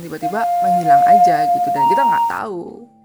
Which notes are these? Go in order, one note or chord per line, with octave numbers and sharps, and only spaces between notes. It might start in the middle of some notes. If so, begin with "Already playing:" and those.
F5
A#5